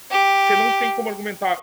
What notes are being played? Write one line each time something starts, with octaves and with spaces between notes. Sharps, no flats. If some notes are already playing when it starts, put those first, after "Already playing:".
G4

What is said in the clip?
Você não tem como argumentar.